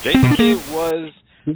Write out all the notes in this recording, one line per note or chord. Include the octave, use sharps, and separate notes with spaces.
C4
B2
D4
A#3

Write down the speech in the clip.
Jason Kidd was